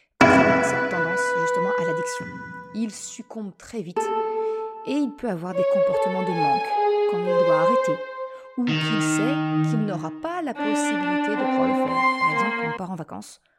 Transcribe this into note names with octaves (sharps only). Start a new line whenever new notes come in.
E4 B4
A4
C#5
A4
G#5
G#4
C5
D#3
D4
D4
C4
C6
A#3